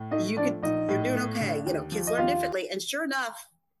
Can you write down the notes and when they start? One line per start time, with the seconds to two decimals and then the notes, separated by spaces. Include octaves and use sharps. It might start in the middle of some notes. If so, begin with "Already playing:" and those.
Already playing: A2
0.11 A3 D#4 D#5
0.37 F3 D4 D5
0.63 A#1 D#4 D#5
0.89 A2
1.15 A3
1.40 D3
1.66 D#2
1.92 F3
2.07 D#5
2.17 D#2 F4 F5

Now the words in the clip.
you could you're doing okay you know kids learn differently and sure enough